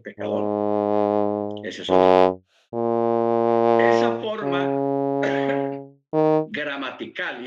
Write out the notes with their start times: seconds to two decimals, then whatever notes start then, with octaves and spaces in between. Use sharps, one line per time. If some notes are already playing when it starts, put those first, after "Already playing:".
0.20 G#2
1.89 F#2
2.74 A#2
4.44 C#3
6.13 D#3